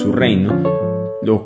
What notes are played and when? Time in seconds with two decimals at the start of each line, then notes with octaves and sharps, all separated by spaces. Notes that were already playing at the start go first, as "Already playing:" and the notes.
Already playing: B3 D4
0.20 F#2 C#3 F#3
0.50 F2 D3 F3 C#4 F4
0.65 A4 C#5
0.81 G#2 F3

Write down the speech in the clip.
reino. Lo